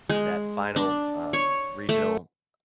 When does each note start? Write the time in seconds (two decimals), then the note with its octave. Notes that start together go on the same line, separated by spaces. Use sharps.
0.09 G#3
0.76 D4
1.33 C#5
1.89 A3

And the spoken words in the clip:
that final uh, regional